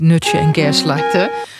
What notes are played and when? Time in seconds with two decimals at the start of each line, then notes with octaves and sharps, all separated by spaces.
0.24 G#4
0.55 F#3 C4
0.96 A#4 G#5